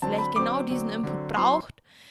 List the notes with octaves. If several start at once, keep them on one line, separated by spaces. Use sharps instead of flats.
D3 F#3 C4 A5
B5
D3 F#3 C4 D6
D3 F#3 C4
D3 F#3 C4
F#3 C4 E4 C6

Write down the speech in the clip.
vielleicht genau diesen Input braucht.